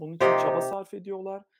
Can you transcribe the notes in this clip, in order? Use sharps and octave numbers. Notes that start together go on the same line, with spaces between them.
C3 F3 A#3 D#4 G4 C5